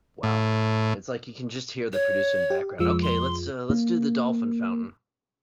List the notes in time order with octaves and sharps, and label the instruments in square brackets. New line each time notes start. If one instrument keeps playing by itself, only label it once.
[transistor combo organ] A2
[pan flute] C#5
[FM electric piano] G4
[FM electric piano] F2 F3 G#3 [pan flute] E6
[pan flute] C6
[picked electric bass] A#3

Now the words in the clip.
wow. It's like you can just hear the producer in the background. Okay, let's uh, let's do the dolphin fountain.